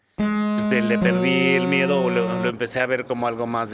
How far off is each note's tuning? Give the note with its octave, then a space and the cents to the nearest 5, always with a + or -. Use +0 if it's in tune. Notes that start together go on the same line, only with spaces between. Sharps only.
G#3 +20
F#3 -25